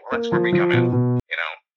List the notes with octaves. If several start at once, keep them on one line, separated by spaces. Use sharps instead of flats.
A#3
F3
F3
B2
B2